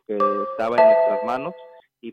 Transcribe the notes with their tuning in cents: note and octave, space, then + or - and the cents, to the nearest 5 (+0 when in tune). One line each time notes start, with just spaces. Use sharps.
C5 +35 D6 -15
B4 +40 E5 +0 A5 +0